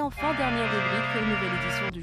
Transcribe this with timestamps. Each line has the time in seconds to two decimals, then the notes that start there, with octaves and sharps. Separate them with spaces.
0.17 C3 G3 A#3 F5 G#5
0.63 G#4 C5
1.09 A#4 C#5
1.55 A#4 C#5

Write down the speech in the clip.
enfin, dernière rubrique, nouvelle édition du